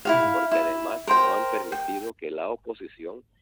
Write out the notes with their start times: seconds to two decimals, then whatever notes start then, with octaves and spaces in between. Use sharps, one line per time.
0.05 E4 F#4 F5
0.52 E4
1.07 A#4 C5 G5
1.72 G5